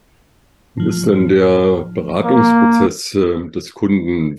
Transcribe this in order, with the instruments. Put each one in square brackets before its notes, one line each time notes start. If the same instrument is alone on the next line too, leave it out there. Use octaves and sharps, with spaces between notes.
[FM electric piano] A2 F3
[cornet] A#3